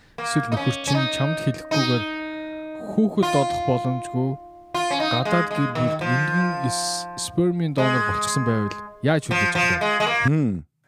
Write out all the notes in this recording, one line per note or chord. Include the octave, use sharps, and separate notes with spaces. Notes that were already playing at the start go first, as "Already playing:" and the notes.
A#3
D#4
C#4
C#4
D#4
D#4
F4
F4
C#4
D#4
G#3
G#3
D#3
F3
G#3
F3
F3
G#3
G#3
A#3